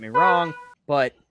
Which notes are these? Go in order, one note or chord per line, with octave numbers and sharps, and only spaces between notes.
B4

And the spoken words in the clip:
me wrong, but